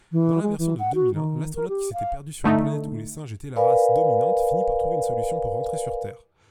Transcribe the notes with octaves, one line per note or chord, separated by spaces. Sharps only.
E3
G#3
E3
F#5
F#4
D#3
A#4
G4
F5
D3 A3 D#4
A#4 B4 D5 F5 G#5 B5